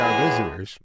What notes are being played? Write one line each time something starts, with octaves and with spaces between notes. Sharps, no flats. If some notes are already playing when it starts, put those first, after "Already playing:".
Already playing: A2 E3 G#3 B3 G#4